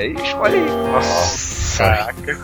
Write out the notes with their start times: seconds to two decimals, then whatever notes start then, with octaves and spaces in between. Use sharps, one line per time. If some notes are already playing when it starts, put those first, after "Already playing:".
0.16 C#4
0.44 E3 A#3 G4
0.85 C5 G#5 A#5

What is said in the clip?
Aí escolhe aí. Nossa, caraca.